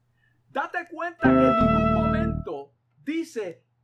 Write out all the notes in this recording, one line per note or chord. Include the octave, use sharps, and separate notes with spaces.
D#2 C3 C4 E5
D#1 A3